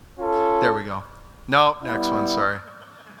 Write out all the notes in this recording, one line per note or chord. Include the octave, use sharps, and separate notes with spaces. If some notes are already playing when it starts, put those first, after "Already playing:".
C#4 F4 A4
G3 B3 E4